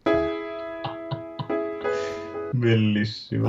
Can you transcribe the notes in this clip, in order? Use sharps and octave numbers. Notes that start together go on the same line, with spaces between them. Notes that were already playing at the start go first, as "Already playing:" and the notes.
E4 G#4
E4 G#4
G#4 B4
G#4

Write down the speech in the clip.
Cioè. Bellissimo.